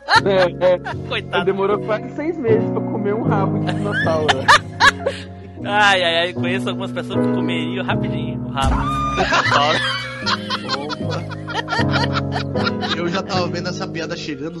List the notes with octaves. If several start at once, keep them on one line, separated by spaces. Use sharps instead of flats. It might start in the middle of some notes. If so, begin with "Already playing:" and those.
C#2 C#3 F#3 B3 G#4
F#1 F#2 F#3 D#4
C#3 F#3 D#4 F#4 B4
B2 F#3 C#4
G#1 G#2 D#3 B3 G#4
G#1 F#2 F#3 B3
F#2 F#3 C#4 G#4
B2 B3 D#4
B2 B3 F#4
B2 B3 D#4 G#4 B4
C#2 B2 G#3 D#4
C#3 G#3 C#4
B1 B2 B3
G#2 F#3 D#4
G#1 G#2 G#3
F#1 F#2 C#3 G#3 D#4
G#2 F#3 B3 G#4 B4
G#1 G#2 D#3 F#3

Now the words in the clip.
É, é, Coitado. ele demorou quase seis meses pra comer um rabo de dinossauro. Ai, ai, ai, conheço algumas pessoas que comeriam rapidinho o rabo. do dinossauro. Bomba. Eu já tava vendo essa piada chegando.